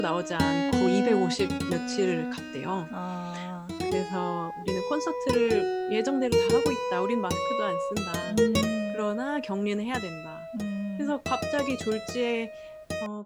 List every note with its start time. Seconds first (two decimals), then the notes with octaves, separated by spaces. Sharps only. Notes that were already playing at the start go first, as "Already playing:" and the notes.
Already playing: D#4
0.40 C#4
0.73 B3
1.39 C#4
1.50 C#4
1.60 C#4
1.71 B3
2.38 D#4
3.69 E4
3.80 F#4
3.91 G#4
4.68 B4
5.29 B4
5.33 A#4
5.50 F#4
6.32 A#4
6.49 A#4
6.66 B4
7.31 C#5
7.97 E5
8.14 D#5
8.37 A#4
8.55 C#5
8.63 D#5
9.94 E5
10.60 D#5
11.26 E5
11.42 D#5
11.59 C#5
11.70 D#5
11.81 E5
11.91 E5
12.08 D#5
12.90 D#5